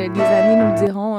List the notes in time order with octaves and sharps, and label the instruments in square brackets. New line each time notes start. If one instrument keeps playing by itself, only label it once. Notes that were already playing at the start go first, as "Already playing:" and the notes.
Already playing: [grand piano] A2
[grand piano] A3 D4 A4 [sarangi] E5
[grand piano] A2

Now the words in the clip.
les années nous le diront